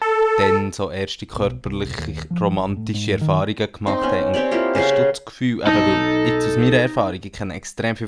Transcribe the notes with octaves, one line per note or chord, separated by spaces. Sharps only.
A4
B1
C2
D#2
F3
F#1
A2
G#2
D#3
C4 D#4
B3 C#4
C4 G4 C#5 D5
A#3 E4 F4 G4
C#3 G4 F5 F#5
B1 D#4 A4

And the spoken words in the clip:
dann so erste körperliche, romantische Erfahrungen gemacht haben. Und hast du das Gefühl, eben, weil jetzt aus meiner Erfahrung, ich kenne extrem viele